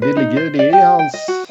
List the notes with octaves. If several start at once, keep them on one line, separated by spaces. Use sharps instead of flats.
B4
D#4
C5
D5
G4
G5
D#5
F#4